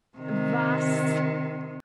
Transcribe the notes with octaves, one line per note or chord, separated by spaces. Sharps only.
C3 D#3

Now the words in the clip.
Was?